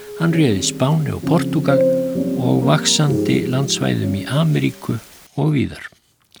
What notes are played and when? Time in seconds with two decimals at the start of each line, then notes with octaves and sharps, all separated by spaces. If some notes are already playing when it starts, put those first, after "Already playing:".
Already playing: G#4
0.29 C3 D#3 G3 C#4
1.22 F2 C#3 F3 C4
1.68 C4 C5
2.15 F2 C3 G3 A#3 C#4
2.61 A#3 A#4
3.08 G#2 F3 G#3 G4
4.02 G3 C#4